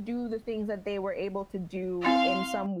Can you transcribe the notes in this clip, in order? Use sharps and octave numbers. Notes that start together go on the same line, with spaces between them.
C4 E4 F5 C6